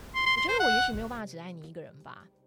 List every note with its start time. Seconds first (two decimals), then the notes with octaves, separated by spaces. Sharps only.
0.15 C6
0.26 C6
0.37 C6
0.48 C5
0.60 F#5